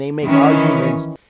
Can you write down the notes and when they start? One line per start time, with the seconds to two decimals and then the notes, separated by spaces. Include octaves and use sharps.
0.24 D#3 E3 C#4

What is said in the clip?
they make arguments